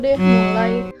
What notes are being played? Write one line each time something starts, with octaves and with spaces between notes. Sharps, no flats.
F#3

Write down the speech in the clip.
deh mulai